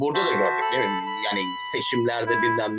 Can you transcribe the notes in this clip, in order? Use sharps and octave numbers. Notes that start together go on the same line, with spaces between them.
F#4 C5 E5 A5
A4 A5 B5
B5
E4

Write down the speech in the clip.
burada da gördük değil mi? Yani seçimlerde bilmem